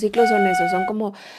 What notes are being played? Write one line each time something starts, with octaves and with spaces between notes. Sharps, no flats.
F#5